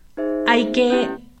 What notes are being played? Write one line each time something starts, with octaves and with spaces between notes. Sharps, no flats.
D#4 G#4 C5 E5
C#4 E4 G4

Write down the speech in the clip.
hay que